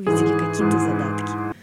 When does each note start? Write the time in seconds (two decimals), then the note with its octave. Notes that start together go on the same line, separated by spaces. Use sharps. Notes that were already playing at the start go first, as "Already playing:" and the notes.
0.07 G#2 E3 G#3 G#4
0.59 G#2 E3 G#3